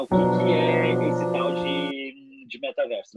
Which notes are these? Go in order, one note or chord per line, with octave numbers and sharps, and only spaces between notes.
B2 F3 F#3 D4